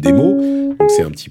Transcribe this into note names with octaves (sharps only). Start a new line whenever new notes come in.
C#4
G#4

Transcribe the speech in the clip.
démo, donc c'est un, petit